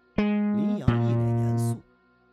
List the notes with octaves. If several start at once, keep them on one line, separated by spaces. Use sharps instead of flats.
G#3
A#2